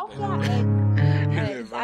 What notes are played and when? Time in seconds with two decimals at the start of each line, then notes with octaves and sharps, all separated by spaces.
0.13 G#2 C#3
0.96 D3